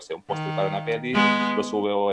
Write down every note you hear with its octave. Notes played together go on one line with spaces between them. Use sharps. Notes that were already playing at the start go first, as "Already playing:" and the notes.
D#3
G#3 B3